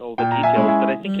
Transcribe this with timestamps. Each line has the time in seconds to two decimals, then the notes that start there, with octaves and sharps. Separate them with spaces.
0.18 A#2 G5
0.32 A#5
0.43 E5 G#5
0.56 G#3 C#4 E4
0.68 E5 G#5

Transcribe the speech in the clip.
all the details, but I think mm.